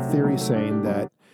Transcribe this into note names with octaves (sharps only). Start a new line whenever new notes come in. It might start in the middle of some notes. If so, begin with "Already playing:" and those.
Already playing: C3 F#3 A3
D#3
F#3
A3
D4
G4
F#3